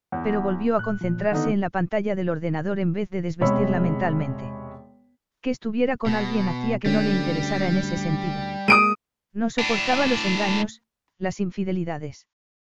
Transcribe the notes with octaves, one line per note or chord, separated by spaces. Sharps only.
E2 F#5
A2 F#6
A#2 F3
D3 D#3 B3 D#4
E1 C3 G#3 C#5 B5 E6
B2
D2 D3 G3 C#4
G#3 A#3 D#6 D7 D#7
A2 D4